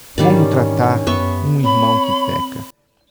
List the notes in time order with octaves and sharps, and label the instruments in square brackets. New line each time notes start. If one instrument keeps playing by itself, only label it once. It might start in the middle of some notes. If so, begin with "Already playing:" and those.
[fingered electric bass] G#2 E3 D4 [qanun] D#3 G3 D5 [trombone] C#4
[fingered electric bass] F#2 [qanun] B3 E5 C#6
[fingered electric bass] C4 [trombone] C#5 [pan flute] B5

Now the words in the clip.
Como tratar um irmão que peca?